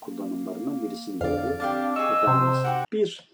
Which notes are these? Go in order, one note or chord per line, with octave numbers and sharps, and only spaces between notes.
A#3
F2 D3 D5 F5
C4 D4 G4 F5 A5
G#4 D#5 C#6 E6
C3 C5
D#4 F#4 G4 A#4 F#5